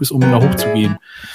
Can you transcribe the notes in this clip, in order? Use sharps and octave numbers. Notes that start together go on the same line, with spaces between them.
D#3 F#3 B3 B4 F#5 G5
C3 F#3 G3
E4 G#4 D5
E3 E4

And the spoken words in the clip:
ist, um da hochzugehen.